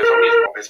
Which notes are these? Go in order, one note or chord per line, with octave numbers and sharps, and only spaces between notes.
A#4